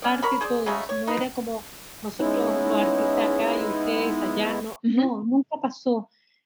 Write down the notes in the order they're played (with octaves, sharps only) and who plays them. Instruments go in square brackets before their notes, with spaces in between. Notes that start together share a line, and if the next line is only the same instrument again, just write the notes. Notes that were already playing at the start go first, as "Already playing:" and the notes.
[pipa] C#4 D5
A#4 C#5 B5
G#4 C5 D5
C#3 F#3 G#3 A3
C#5
D#4 B4
[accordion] G#3 B3 E4 [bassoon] C#4 [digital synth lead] D#4